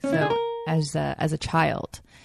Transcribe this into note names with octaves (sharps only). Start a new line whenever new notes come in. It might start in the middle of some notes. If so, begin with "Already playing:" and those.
C#4
E4
G#4
A#4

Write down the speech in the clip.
So mm-hmm. as a, as a child